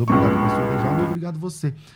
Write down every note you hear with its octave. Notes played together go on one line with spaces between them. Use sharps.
C#2 G2 C#6